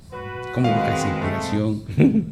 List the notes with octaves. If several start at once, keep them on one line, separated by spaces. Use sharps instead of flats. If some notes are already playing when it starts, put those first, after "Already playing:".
F#4 B4
D#3 G#3 C4 F5
A3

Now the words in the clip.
¿cómo buscas esa inspiración